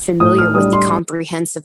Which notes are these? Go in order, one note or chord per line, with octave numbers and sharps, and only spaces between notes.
A2 D#6
F6
G3 D4 D#6
C6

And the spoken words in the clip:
familiar with the comprehensive